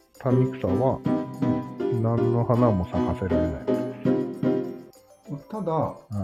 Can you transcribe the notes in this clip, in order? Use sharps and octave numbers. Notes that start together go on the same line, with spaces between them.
C3 G3 C4
C3 G3 C4
C3 D#3 B3
C3 D#3 B3
G3 D4 F4
G3 D4 F4
B2 B3 D#4
B2 B3 D#4
B2 G#3 C4 D#4
B2 G#3 C4 D#4
D#3 G3 C4 F4
D#3 G3 C4 F4